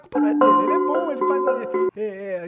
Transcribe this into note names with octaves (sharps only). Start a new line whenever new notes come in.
D4
C5 C6
F#4
C5
F#4
C5
F#4